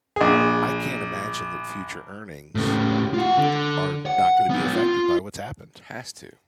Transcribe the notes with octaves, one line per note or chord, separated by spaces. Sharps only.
A#1 G#4
A2 C#3
F4 F#5
D3
F#5
B3 D#4
F4